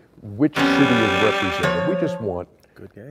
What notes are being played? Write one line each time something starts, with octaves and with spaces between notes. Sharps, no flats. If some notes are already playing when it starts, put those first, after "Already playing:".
F2 G3 B3 C#4
F3 C#5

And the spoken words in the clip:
which city is represented. We just want Good games.